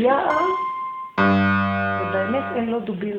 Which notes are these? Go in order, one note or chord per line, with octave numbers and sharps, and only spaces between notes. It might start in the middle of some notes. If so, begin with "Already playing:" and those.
C6
G2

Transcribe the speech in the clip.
יער ובאמת אין לא דובים